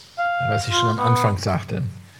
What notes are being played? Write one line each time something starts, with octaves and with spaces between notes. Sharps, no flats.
F5
F4
B3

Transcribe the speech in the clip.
was ich schon am Anfang sagte.